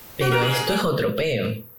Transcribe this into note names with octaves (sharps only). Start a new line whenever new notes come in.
F#4
A#4
G#4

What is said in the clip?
pero esto es otro peo.